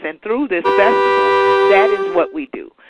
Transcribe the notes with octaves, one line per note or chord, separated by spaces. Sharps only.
G4 B4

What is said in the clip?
And through this festival, that is what we do.